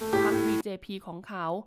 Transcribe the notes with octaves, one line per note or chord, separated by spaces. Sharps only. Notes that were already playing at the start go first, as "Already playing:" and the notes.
Already playing: A3
A2 G4
A2